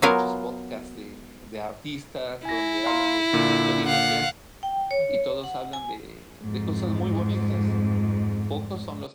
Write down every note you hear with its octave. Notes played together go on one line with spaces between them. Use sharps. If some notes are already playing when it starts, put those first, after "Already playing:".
F#3 B3 F4 A#4 G#5
E4 G#5 A#6
F5 A#5 C6
A#2 D3
F5 F#5
G5
C#5
F#5
G#5
F2 G#2